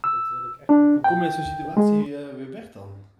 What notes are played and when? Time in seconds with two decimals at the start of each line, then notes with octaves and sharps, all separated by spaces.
0.04 E6
0.69 D4
1.04 G5
1.77 G#3